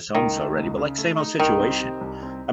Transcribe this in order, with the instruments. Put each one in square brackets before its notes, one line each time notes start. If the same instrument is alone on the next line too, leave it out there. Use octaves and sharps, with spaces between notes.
[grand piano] C#2 [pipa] D#3
[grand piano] A3
C#2
C#3
A3
D#4
[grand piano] C2 [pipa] D#3
[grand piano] C4
C3
C2
C4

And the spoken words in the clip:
songs already, but like same old situation. I